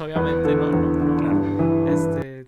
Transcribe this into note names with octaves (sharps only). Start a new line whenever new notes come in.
E2 B4
D3 A4
E2
D3
G2
E3
G2 B4